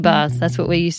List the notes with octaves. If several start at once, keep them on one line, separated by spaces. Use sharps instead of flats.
G#3
B2
C2 C#3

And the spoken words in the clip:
bars. That's what we used